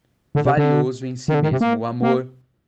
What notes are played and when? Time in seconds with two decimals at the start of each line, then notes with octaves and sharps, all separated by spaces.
0.35 D3
0.45 C3
0.57 D3
1.28 D#3
1.34 D3
1.43 D#3
1.52 C3
1.61 A#3
2.02 A#3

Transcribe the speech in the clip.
valioso em si mesmo. O amor